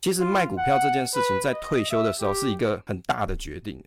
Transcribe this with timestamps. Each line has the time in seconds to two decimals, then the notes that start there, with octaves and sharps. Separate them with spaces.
0.20 F4
0.58 F#5
1.14 B4
1.53 D#5
1.90 E5
2.20 G4